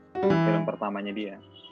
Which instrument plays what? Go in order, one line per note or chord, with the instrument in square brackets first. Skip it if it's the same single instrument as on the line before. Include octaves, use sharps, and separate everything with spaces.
[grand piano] F#4
G3
E3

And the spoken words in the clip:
film pertamanya dia.